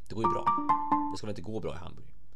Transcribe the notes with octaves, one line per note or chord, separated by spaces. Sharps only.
F4 A#5 D6
A#5 D6
D4
A5 C6
D4 A5 C6